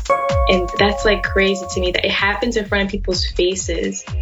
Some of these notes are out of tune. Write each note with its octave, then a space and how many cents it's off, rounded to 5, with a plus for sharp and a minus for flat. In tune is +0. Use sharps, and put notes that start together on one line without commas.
C#5 +0 F5 +0 C#6 +0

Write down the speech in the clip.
and that's like crazy to me that it happens in front of people's faces,